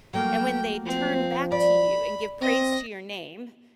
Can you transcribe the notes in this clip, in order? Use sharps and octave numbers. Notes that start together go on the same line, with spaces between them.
F#3 A3 A#3 G5
F3 C4
D5 B5
C4 D#5